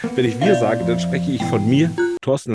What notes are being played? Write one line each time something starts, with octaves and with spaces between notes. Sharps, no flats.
A#3 B3
B2 D4 F4 D5 E5 F5
F2
G#2 B2 E3 G5
F4 F#6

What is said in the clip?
wenn ich wir sage, dann spreche ich von mir, Thorsten